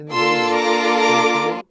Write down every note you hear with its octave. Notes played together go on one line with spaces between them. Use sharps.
A#3 D4 F4 A4 C6 E6
A#5 D6
A#5 D6